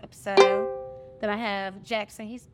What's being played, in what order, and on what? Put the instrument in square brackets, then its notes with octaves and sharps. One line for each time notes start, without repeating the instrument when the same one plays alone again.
[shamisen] G4 C5